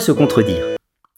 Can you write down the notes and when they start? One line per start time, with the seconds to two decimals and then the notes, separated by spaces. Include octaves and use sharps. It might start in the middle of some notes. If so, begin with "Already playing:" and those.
0.15 A2 B4
0.40 A2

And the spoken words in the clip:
se contredire.